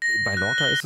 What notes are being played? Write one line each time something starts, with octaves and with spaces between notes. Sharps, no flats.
A#6
F#6
G7